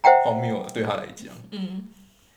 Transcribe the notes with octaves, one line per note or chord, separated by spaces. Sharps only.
C5 E5 F#5 G5 A#5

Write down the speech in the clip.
荒谬了，对他来讲。嗯